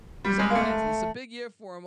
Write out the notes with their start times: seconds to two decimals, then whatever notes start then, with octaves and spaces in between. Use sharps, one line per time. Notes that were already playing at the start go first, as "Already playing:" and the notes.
0.24 G3
0.39 G#3
0.50 A#3
0.55 A3